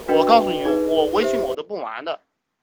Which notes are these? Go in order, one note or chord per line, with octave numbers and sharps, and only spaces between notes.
D4 F#4 B4 D#5 G5
D#4 G#4 B4
G4 C5 E5